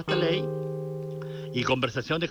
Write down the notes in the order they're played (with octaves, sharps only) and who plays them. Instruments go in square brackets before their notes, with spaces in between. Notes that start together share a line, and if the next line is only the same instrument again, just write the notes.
[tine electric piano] D#3 G4 G#4 C5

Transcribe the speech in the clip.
esta ley, y conversaciones